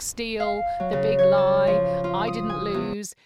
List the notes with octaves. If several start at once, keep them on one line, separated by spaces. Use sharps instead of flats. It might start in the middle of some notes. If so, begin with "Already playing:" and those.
F5
F#3
C#3
C#5
A5
F3
F4
D#6
G#5
E2